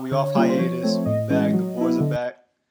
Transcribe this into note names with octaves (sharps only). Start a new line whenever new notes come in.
D3 C#5
G3 A#3 C#4 F4
C5
F3 C#5
A3 C4
A2 D#5
E3 G#3 C#4
F#3
B3 E4
D3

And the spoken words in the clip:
We off hiatus. We back. The boys are back.